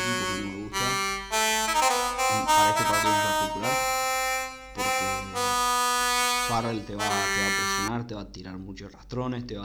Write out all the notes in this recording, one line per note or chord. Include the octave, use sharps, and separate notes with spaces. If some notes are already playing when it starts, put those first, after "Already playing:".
Already playing: F#3
G3
A3
E4
D#4
C4
B3
C4
D#4
E4
D#4
E4
D#4
C4
C4
B3
A3
G3